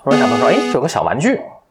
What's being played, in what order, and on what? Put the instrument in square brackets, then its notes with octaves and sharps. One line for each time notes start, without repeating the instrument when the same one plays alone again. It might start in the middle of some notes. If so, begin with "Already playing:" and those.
[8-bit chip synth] B3 G#4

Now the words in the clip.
路人小朋友说：“哎，这有个小玩具，